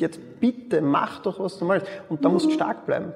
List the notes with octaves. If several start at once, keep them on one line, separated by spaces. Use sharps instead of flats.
C#4
F4
D#4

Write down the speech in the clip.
Jetzt bitte mach doch was du machst. Und da musst du stark bleiben.